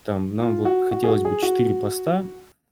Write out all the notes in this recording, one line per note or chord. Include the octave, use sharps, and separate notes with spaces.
F4
F#4
F#4
G#4
F#4
G#4
F#4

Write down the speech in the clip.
там, нам вот хотелось бы 4 поста,